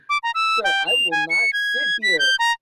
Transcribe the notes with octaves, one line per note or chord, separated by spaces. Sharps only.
D6
A#5
E6
G5
F7
G#5
C#7
G#6
B6
G6
A#5